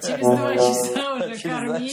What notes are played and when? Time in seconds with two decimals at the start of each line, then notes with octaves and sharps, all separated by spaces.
0.21 B2
0.56 B2